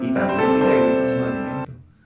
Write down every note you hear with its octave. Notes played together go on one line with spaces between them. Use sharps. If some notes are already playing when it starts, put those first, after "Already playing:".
Already playing: C3
G3 C4
C5
C3 A4
G3 C4 C5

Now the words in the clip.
Y también pide a gritos un alimento.